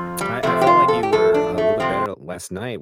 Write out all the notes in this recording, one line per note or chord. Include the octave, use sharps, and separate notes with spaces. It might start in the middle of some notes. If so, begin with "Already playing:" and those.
Already playing: F2 F3
G3
F2 C3 F3 A3
G4
F4
A4
G4
A2 F3 A4
D4
A3
C3 F3 C4